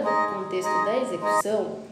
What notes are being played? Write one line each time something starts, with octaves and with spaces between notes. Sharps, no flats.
G#3 D#4 G#4 D#5
G#3 D#4 G#4 D#5
G#3 D#4 G#4 D#5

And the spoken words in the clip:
do contexto da execução,